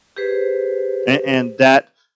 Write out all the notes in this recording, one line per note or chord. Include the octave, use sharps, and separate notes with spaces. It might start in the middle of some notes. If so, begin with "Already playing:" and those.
G4 G#4 B4 C5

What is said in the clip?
and, and that